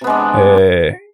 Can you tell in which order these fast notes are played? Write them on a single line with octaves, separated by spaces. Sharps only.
C3 B3 G#3 D4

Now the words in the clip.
É,